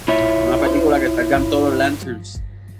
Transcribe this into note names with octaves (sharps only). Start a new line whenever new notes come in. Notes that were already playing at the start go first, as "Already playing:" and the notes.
E4 F4 C#5 E5